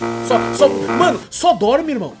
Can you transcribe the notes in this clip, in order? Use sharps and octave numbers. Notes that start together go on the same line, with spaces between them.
A#2
A#2
G2
A#2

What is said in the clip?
Só, só, mano, só dorme, irmão.